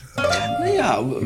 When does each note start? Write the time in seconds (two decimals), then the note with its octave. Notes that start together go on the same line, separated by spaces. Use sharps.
0.18 C#4
0.24 D5
0.30 F5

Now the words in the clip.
Ähm, naja,